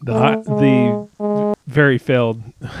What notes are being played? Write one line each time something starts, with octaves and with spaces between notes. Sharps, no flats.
A3
G#3
G#3